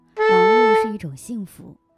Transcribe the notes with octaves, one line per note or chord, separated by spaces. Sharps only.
A4